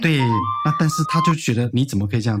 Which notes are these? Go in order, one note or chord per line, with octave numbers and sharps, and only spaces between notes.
A#5
C6
D6
D#6
C6